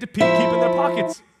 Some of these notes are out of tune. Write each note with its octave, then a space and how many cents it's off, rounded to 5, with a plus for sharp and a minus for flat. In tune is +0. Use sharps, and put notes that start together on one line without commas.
F3 +0 E4 -10 E5 +0